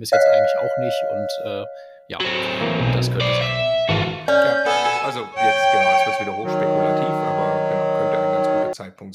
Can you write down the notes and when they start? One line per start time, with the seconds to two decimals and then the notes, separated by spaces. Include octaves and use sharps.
0.12 C#5 D#5 F5 F6 F#6 B6
2.20 F#3 C4
2.60 E3 A#3 A#4
2.80 B1
3.21 C5 D5
3.42 E5
3.89 G#1 E3 F4 F#4 A5
4.28 C#4 D5 G6
4.66 B3 A4 G#5
5.35 C#5 G5
6.44 D#3 F#3